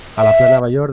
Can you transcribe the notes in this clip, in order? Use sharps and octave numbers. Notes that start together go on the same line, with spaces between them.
E5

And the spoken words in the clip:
a la plana mayor